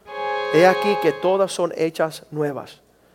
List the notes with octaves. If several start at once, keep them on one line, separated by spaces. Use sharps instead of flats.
G#4 C5 C#5 G#5